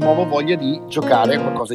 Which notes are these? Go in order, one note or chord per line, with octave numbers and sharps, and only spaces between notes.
A#2 F3 D#4
C#4
B3
A#3
C#3 F3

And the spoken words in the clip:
nuovo voglia di giocare a qualcosa